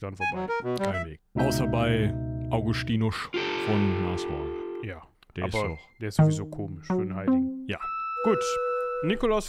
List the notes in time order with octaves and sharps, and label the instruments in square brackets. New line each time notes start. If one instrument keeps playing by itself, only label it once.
[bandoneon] G#5
F#3
A#4
B2
G3
E5
[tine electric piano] C#2 B2 D#4 E5 G6
[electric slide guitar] F4 G4 A4
[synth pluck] C7
D#3
F#3
C4
[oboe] E6
[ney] B4